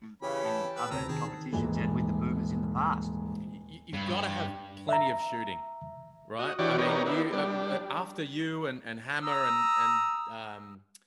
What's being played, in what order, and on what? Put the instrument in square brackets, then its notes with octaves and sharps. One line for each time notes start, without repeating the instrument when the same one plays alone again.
[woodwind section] C#3 [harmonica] E3 C#4 B5 [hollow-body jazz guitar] G4 C#5
[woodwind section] G5 A5
[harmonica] B4
[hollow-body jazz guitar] D2 C3 [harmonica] A#5 E6
[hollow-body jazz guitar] D#3 [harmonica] G#4 [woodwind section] A5
[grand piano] D#1 G#2 E3
[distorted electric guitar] G2
[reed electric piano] E5 A#5
[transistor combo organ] F#4 D#5
E3 D4 F#4 G4 C#5 D5
B3 D4 D#4 G4 A#4 C#5
B3 D4 E4
G3 D4
[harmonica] A#5 D#6 E6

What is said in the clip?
him in other competitions and with the Boomers in the past. You've got to have plenty of shooting, right? I mean, you uh, after you and, and Hammer and and um,